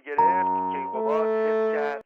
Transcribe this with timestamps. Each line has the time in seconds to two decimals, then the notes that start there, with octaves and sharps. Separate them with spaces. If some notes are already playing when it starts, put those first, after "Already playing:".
0.18 F#2 A#5
0.94 A3